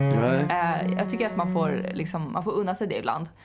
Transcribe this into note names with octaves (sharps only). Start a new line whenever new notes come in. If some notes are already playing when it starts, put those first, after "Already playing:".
Already playing: C#3
F3
F#3